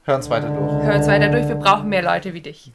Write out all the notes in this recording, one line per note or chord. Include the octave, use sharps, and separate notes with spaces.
C#2 D3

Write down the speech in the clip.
hören uns weiter durch. hör uns weiter durch. Wir brauchen mehr Leute wie dich.